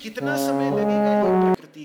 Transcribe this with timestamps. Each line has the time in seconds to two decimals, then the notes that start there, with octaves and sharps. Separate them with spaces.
0.21 C#3
0.72 G#3
1.23 F#3